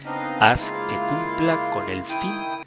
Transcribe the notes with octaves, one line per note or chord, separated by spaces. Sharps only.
B3 C4 D4 D#4 D#5 F5
G#3 A#3 E4 F4 F5
D#3 E4 G5 D#6